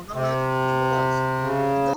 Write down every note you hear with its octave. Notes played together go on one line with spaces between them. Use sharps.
C3
C#3